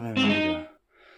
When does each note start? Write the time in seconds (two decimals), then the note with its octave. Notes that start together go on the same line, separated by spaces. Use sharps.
0.17 C4
0.23 G#3
0.29 D#4